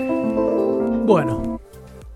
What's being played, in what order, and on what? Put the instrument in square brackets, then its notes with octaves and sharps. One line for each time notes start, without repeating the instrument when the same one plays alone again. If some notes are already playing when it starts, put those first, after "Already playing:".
Already playing: [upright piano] C4
E4
A3
[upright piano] E4 [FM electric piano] A4 C5
[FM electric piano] A#4 D5
[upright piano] E4
[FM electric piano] G4
[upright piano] C4 [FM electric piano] A4
[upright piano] A#3
A#3
E4
E4
A#3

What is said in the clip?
Bueno.